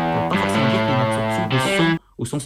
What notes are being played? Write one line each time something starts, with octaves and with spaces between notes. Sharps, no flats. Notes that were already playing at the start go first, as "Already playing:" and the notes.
Already playing: E2
G2
A2
C3
G3
E3